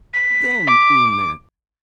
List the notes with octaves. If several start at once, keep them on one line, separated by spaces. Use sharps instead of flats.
B6
D6